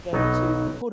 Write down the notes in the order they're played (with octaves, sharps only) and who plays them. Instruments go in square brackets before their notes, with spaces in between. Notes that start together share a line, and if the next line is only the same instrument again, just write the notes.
[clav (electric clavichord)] B1 F#3 B3 D#4 D#5